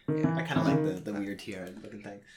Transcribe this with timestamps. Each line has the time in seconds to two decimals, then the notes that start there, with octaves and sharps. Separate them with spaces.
0.08 D#3
0.24 E3
0.56 E3
0.66 C#3
0.71 D#3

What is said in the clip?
Yeah. I kind of like the the weird tiara looking thing.